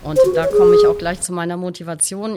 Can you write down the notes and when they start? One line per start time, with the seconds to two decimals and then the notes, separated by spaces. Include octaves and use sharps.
0.16 C5
0.25 F#4
0.34 B4
0.43 C#5
0.52 G#4